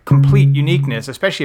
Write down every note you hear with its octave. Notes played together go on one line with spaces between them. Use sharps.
C#3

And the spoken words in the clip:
complete uniqueness, especially